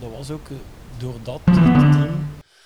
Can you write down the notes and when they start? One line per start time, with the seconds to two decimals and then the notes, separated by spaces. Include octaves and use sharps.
1.48 F3
1.57 E3
1.66 B3
1.75 D3